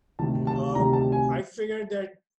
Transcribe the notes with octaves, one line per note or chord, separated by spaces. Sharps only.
D2 C3 D#3 G3 A5
A5
D2 C3 D#3 G3 A#5
A5
G#5